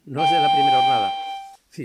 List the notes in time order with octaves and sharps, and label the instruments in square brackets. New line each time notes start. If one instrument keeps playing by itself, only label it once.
[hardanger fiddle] G5